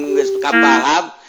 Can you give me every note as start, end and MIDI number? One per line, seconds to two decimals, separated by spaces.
0.07 0.42 67
0.52 0.80 58
0.52 0.78 64